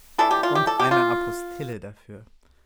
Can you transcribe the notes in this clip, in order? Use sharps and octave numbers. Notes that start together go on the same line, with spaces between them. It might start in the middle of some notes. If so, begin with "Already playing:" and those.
E3 A3 D4 A4
G4
F4
G4
A4
G4
F4